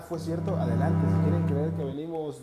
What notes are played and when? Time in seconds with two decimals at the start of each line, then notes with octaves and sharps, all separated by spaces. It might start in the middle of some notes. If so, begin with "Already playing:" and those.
0.15 G2 E3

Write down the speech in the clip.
fue cierto, adelante. Si quieren creer que venimos